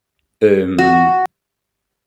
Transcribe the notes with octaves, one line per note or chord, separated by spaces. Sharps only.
F#4